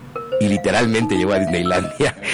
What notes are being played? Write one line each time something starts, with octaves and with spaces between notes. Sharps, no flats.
A#4
C5
F5
A#4
D#4
D#4
E5
F5
E6
D#5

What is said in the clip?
y literalmente llegó a Disneylandia.